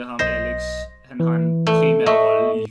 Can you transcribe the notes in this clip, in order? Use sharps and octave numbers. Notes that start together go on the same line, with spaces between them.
B1 C5 D#5 A#6
E3
A3
A3 D#5 E5 C#6